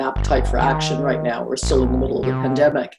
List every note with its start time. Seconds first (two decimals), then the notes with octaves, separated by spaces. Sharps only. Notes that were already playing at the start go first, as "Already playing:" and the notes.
0.16 G1
0.61 D#3
1.63 A#1
2.23 C3